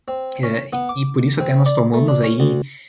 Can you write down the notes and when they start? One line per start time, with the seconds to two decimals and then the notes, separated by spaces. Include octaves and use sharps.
0.08 C4
0.43 C#4
0.73 B3
0.89 D6
1.40 C4
1.66 D5
1.94 A3
2.08 D4
2.23 C#4
2.40 D2